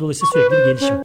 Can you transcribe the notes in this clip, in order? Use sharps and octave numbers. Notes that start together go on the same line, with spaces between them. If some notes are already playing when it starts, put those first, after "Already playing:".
C#6
B4
C5
C#4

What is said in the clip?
Dolayısıyla sürekli bir gelişim.